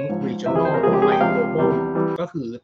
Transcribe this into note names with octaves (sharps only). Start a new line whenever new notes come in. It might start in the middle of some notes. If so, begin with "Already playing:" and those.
Already playing: C#5
G#2 F3
F2 C3 E3 E5
G#4
C5
A#4
C#2 C3 F3 G#4
G4
G#4
G5
C#2 C3 F3 F5
E2 C3 G3
E3 G3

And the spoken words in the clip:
regional หรือว่าไป global อยู่ ก็คือ